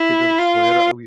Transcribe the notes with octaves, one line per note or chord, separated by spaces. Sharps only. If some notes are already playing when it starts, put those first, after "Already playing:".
Already playing: E4
F4